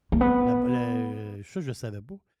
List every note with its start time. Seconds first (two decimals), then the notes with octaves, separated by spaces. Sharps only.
0.12 A#3
0.21 B3